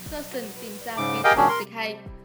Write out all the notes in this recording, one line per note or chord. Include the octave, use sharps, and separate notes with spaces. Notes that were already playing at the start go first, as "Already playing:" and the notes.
G#2 C#3 D6
G4 G#4 A#4 D#5 F5 G5
A#2 D#3 C#4 D4 F#4 G#4
A#4 C6